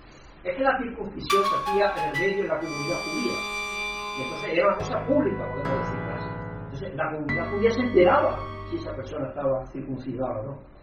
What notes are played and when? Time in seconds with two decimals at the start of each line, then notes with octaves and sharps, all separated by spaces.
1.30 D6
1.44 C#6
1.66 G#5
1.96 G#5
2.14 B6
2.65 G#3 D6
4.80 G#1 F#3 B4
5.65 A#1 C#3 E4
7.29 G1 A#3 D#4 G4 C#6 B6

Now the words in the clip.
Es que la circuncisión se hacía en el medio de la comunidad judía. Y entonces era una cosa pública, podemos decir casi. Entonces la comunidad judía se enteraba si esa persona estaba circuncidada o no.